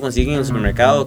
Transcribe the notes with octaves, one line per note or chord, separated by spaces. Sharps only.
D3
C#3
B2
A#2
A2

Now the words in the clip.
consigue en el supermercado,